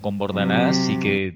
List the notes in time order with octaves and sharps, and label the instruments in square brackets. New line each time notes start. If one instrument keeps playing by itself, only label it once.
[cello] C3 F#3